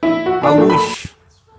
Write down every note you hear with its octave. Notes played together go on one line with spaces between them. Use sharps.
E4
F#4
D4
A3
B5